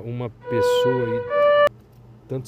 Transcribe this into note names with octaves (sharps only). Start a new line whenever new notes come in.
B4
D5